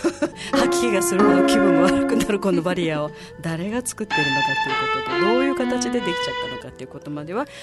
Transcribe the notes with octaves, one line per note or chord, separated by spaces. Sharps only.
C#4 F4
G#3 C#4 D#4
A5
A4
F4
B3
B4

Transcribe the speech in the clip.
吐き気がするほど気分が悪くなるこのバリアを。誰が作ってるのかっていうこととどういう形でできちゃったのかっていうことまでは